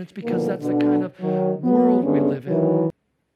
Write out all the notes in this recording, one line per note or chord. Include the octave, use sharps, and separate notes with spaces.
B2 D3 D#3 F3 A#3
B2 D3
D#3 F#3
F#3 B3
G2 D3 G#3 B3 C#4 D4
D#3 E3 F#3